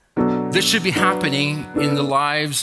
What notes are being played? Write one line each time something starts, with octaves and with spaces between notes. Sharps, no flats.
B2 F#3 D4 A4
F#3 D4 B4 D5
B3 D4 A4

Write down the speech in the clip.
that should be happening in the lives